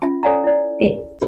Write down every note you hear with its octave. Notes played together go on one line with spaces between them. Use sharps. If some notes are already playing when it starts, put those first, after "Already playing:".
C#4 F4 E5
A4 C#5 D5 F#5 G#5 A#5
E4 D5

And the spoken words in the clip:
で、